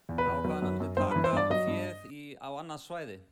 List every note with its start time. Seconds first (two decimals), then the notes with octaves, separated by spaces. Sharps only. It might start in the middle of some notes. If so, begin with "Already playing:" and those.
0.09 E2
0.18 B4
0.27 E2
0.45 F#3
0.62 F#2
0.80 F#2
0.97 G2 C5
1.11 B4
1.16 E3
1.24 C5
1.33 G2 D5
1.50 F#3 D#5
1.67 G2